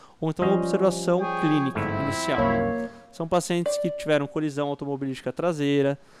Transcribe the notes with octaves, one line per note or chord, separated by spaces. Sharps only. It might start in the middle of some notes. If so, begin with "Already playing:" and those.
F3 G3 C#4 C5 D#5
G#4 C#5 G5
G1 G#2 A3 C4 E4
C2 F#2 A#3 C#5 F5
D5